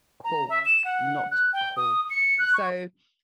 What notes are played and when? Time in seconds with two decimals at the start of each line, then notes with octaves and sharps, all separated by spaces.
0.24 A#5
0.49 E5
0.65 E7
0.84 F#5
1.31 F#6
1.53 G5
1.76 D#6
2.10 C#7
2.39 F#6
2.54 C#6